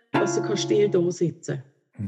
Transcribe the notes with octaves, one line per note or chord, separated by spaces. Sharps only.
C#3 E4 F4 A5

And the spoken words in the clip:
dass er still da sitzen kann.